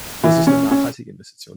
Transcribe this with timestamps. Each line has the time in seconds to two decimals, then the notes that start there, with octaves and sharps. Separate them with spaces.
0.24 E3
0.47 C#4
0.71 C#4